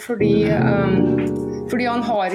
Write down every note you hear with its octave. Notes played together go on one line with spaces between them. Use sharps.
E2 C3 E3 A3
E2 C3 E3 A3
G3 A#3 D4 F#4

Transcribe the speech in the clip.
fordi, um, fordi, han har